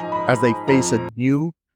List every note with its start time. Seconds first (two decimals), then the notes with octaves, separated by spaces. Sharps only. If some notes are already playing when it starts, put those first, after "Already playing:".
Already playing: G#2 F3 D#5 G#5 A#5
0.12 B5
0.67 F2 F3 A#5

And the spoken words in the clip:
as they face a new